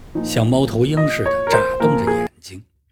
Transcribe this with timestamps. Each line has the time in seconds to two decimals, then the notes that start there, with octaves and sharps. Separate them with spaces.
0.15 A#2 F3 D#4
0.97 D#5
1.26 C#5
1.47 A#4
1.53 C5
1.80 A#2 F3 A#4
2.07 G#4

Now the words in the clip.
像猫头鹰似的眨动着眼睛，